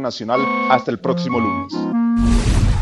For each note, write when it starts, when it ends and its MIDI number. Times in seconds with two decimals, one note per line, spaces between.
0.34 0.77 57
0.34 0.77 59
0.34 0.77 71
0.34 0.77 72
0.34 0.77 85
1.02 1.24 53
1.29 1.61 42
1.29 1.61 58
1.29 1.61 61
1.29 1.61 85
1.71 1.92 53
1.71 1.92 56
1.71 1.92 59
1.71 1.92 61
1.71 1.92 63
1.71 1.92 65
1.92 2.36 58